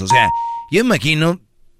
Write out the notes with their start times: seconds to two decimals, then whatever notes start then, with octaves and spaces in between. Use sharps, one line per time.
0.10 A#5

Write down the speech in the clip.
O sea, yo imagino,